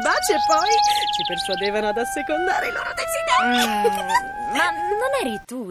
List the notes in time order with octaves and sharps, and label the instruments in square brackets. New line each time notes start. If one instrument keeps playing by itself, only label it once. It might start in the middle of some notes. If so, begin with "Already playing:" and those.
Already playing: [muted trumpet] F#5
G#5
G#5
G#5
G5
G#5
G5
F#5
F5
E5
F#5
G#5
G5
G#5
G#5
G5